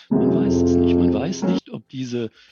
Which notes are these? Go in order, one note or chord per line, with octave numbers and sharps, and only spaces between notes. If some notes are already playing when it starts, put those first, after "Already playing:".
F#2 C3 E3 G#3
F2
F#3 A#3 C#4